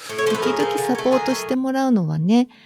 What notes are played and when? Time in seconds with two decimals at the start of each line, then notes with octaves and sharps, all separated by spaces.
0.09 A2
0.18 C#5
0.26 F3 C5
0.30 A3 B4
0.42 A2 G#4 A#4
0.60 F3 A3
0.78 D3
0.95 F#3 A3
1.11 D3 G#4 A#4
1.29 F#3 A3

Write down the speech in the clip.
時々サポートしてもらうのはね